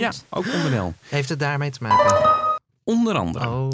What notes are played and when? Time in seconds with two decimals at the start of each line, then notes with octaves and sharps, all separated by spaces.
1.91 B5
1.99 D5
2.08 D#6
2.16 D#5
2.24 D#6